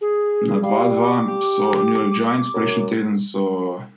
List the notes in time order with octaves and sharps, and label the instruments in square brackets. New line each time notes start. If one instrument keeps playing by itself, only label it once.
[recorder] G#4
[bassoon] G3 [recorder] F5
[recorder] D6
[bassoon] G4
F#2